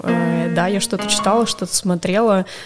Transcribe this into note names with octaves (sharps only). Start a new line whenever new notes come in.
A#3
G#3
C#6